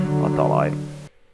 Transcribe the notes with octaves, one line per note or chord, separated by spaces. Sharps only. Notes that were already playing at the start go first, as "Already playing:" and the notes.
Already playing: D3 F#3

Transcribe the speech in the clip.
a talaj.